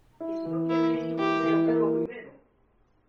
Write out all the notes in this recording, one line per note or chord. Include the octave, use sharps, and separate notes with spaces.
E4
E3
A#3 E4
E3
E4 G4
E3
A#3